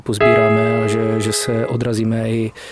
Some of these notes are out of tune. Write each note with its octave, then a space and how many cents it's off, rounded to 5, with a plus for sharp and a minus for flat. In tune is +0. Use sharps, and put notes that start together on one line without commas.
G#4 +0 E5 +0